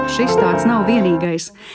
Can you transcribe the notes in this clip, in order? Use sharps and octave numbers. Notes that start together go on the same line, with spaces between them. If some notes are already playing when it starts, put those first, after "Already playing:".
Already playing: D2 C4 C5
F3
A4
A#4
D2
C4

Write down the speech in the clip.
Šis tāds nav vienīgais.